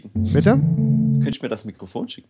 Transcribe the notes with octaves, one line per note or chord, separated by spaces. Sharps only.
F#2 A3
E3
C#3
D3
C#3
E3
C#3 A3
C#3